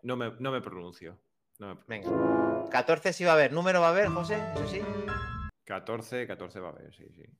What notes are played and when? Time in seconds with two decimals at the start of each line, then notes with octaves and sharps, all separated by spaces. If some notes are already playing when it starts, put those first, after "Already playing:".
2.05 A1 F2 A2 C#3 E3 F4
4.03 G2 E3 F3 E4 C6 D6
4.29 A4 E5
4.55 B1 G2 A#2 D3 D5 C6
4.80 G#2 G3 D5
5.08 D1 A#1 A#2 C6 E6 G#6
5.33 F1 D2 G#3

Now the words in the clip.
no. me, no me pronuncio. No me Venga. pronuncio. 14 sí va a haber. ¿Número va a haber, José? ¿Eso sí? 14, 14 va a haber, sí, sí.